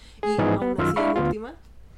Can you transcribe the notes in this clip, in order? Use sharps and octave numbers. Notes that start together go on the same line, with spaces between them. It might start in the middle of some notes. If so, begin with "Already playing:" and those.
G#4
G#2 E3 F3 B3 D#4 G#4
B3
F#2 D#3 F4 F5 E6
D4 E4 E5 F5 B5 C#6
D2 B3 F4